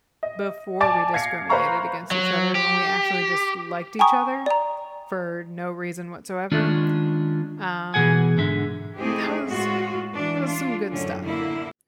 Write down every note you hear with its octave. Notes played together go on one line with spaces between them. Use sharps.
D#5
D5 G#5 A5 D6 A6 D7
F5 G#6 A#6 C7 C#7
B4 C5 F5 A#5 C#6
F#3
G4
G5 G#5 A#5 C#6 D#6
D5 A#5
D#3 G#3 C#4 D4 F4
B2 E3 F3 G#4 F#5 G#5
G#2 D3 E5
A3 C4 D#4 E4 G4 G#4
A2 G#3 F4 F#4
E3 D4
D4 F4
F#2 A2 D3 C#4
D3 A#3 E4